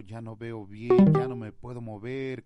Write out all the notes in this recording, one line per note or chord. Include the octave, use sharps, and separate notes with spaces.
F#4
G3
D#3
G4